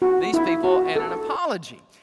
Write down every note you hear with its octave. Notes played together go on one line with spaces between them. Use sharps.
F#4
E4
F#4
A4